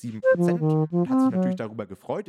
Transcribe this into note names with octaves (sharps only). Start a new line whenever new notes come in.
C5
F3
D#3
F3
C4
F#3